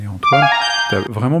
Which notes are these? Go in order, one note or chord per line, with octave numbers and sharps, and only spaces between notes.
D6
F5
G#5
A#5
G6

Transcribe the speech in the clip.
et Antoine. T'as vraiment